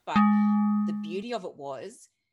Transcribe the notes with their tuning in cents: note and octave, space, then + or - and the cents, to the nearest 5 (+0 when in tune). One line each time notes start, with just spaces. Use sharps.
G#3 +5